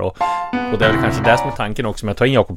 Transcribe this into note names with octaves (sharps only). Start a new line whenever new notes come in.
F5 A5 C6
B3
F1 D2 E4 F#6 A#6
C#5 D5 F#5 G#5 A#5 B5